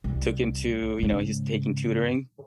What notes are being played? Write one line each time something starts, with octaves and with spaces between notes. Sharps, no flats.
C2
G#2 C#3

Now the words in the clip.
took him to, you know, he's taking tutoring